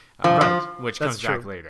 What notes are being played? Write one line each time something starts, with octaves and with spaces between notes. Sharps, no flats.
F3
F3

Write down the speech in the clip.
um, right, Which That's comes back later.